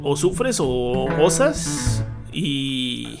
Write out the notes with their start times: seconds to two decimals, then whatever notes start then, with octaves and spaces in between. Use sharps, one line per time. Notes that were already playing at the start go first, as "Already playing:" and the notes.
Already playing: D3
0.33 E3
0.94 F#3
1.06 D3
1.10 E3
1.55 E3
1.65 D3
1.77 B2
1.86 A2